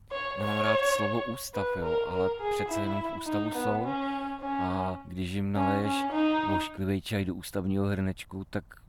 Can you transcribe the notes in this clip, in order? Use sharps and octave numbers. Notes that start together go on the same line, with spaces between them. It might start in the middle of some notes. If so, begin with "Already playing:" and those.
C#5
C#5
B4
A#4
A#4
G#4
E4
D#4
B3
C#4
C#4
C#4
C#4
D#4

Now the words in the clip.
nemám rád slovo ústav, jo, ale přece jenom v ústavu jsou a když jim naleješ vošklivý čaj do ústavního hrnečku, tak